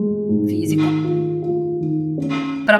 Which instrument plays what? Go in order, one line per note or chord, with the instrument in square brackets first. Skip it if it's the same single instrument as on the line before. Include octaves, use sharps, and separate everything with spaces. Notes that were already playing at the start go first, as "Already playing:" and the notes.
Already playing: [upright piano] G#3
G#2
D#3
F4
F4
D#3
C#4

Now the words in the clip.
físico para